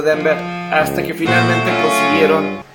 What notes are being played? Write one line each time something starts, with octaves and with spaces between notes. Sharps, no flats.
F3
C#2
A#2 A3 F#4 C5
F#3 C#4 F4
G2